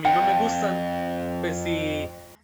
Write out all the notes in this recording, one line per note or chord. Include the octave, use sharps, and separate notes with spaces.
F2 G5